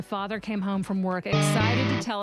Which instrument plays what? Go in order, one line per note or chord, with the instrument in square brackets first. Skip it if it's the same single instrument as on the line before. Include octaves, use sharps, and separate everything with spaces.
[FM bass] D3 [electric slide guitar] G3 D#5
[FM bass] G#2 [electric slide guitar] E3 G3